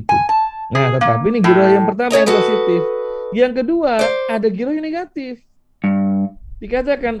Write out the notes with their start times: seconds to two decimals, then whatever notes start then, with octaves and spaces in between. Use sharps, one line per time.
0.09 G#5
0.29 A5
0.75 G#4
1.01 A#3
1.44 A2
2.10 C#4 C#5 D#5 A#5
2.26 F#4 A4 B4 D#5
3.99 C5 D5
5.84 G2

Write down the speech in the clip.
itu nah tetapi ini giroh yang pertama yang positif yang kedua ada giroh yang negatif dikatakan